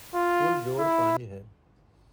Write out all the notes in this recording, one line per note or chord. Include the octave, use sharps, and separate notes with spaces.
F4
E4